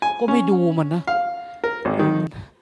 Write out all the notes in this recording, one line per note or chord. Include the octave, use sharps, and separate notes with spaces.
G#5
C#4
F5
A#4
G#1
D#3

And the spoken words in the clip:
ก็ไม่ดูมันนะดูมัน